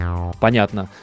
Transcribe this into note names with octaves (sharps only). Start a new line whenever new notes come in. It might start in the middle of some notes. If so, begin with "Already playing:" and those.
Already playing: F2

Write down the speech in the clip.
Понятно.